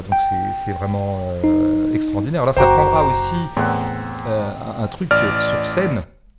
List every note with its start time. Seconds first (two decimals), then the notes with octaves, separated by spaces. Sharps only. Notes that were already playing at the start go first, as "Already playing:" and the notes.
0.12 G5
1.44 D#4
2.57 F#1 F#4 C5 G5 A#5 D6
3.56 E2 A2 C4 F#5
5.11 A1 D5 F6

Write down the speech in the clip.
Donc c'est vraiment euh, extraordinaire. Alors ça prendra aussi euh, un, truc sur scène.